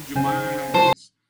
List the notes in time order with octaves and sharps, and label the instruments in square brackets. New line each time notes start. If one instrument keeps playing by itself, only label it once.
[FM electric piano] C#3 [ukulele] C5 G#5
[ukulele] F#4 B4 A5 [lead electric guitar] C5